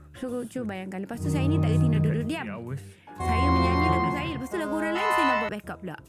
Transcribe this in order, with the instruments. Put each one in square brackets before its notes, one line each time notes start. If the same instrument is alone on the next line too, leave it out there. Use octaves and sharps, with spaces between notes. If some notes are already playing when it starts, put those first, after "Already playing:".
[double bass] F#2 D#3
[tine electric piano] E2 [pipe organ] A2 F3 [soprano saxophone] F#4 [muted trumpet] C6
[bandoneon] G#3
D#5 F#5 A5 B5 C6 E6